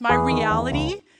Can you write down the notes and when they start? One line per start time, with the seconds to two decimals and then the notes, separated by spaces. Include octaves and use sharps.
0.09 E2 G#4 B4
0.31 D#3
0.51 E2
0.72 C#2